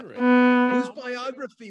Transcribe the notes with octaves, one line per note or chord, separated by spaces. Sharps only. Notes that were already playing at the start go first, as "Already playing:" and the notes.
B3